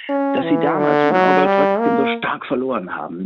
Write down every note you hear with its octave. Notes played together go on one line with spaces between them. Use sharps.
C#4
E3
D3
F#3
G3
A#3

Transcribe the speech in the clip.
dass sie damals in Obertröttgen so stark verloren haben.